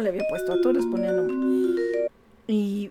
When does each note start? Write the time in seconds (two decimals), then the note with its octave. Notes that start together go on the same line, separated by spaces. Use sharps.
0.20 D#5
0.35 F#4
0.51 F4
0.79 A#3
0.97 D5
1.08 F#4
1.29 C4
1.42 F#4
1.64 F4
1.77 A#4
1.94 D5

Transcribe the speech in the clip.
le había puesto, a todos les ponía nombre. Y,